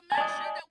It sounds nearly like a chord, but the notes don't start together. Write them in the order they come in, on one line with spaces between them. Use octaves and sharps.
G#5 A5 D5 D#5